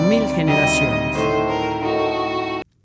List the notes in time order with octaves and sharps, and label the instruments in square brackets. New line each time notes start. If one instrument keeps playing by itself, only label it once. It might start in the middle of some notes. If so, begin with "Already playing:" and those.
Already playing: [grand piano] D2 C3 D#3 G3 C4 [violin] D5
[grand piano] D2 C3 D#3 G3 C4 [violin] D#5
[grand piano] A2 A3 D#4 [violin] C5
[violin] A#4
[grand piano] A2 A3 D#4 [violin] F#4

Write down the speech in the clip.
mil generaciones.